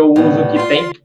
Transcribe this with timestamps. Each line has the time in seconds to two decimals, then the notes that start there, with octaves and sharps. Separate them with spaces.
0.16 A2 G3 B3 D5
0.56 F4 C6